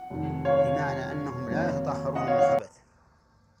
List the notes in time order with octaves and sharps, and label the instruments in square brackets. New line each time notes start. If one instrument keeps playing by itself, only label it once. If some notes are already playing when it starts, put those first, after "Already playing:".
Already playing: [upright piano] F#5
F1 F2 D#3
C#5 F5
F2 D#3 F#3 A#3
D#5 F#5
C#5 F5
C#5 F5